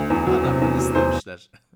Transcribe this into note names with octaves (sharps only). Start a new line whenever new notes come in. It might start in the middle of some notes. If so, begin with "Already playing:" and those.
Already playing: D2
E2
F#3
C3
E2
F#3
E2 C5